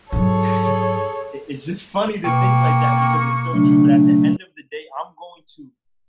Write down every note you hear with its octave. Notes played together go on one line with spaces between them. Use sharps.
G#2 F#3 G#4 A4 C#5
B2 A#3 G5 C#6
C#3 F#3 A3 D4